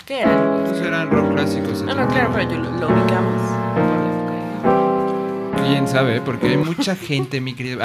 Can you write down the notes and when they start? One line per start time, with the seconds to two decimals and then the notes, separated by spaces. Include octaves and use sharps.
0.23 E3 G#3 C#4 E4
1.11 G2 D#3 G3 A#3 C#4
1.99 E2 B2 G#3 C4
2.88 A#2 F#3 A3
3.76 F3 A#3 D#4
4.64 E3 G3 C4 E4 G4
5.53 F3 G#3 C#4 F4
6.41 D3 F#3 B3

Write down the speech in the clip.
¿Qué eran, amigos? Pues ¿Qué eran rock clásicos. No, no, claro, setentero, pero ¿eh? yo lo, lo ubicamos por la época de glam. Quién sabe, porque hay mucha gente, mi querido.